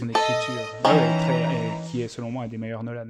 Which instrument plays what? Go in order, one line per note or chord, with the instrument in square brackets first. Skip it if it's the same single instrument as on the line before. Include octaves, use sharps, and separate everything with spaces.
[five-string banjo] A4 [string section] D#5
[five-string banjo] D#3 C#4 [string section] E3 A#5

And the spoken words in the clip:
Son écriture, ouais, ouais, très, et qui est selon moi un des meilleurs Nolan.